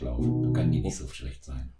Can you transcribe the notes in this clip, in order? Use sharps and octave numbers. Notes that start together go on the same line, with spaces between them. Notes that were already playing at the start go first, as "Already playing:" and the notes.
B2 D#3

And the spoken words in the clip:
laufen. Da kann die nicht so schlecht sein.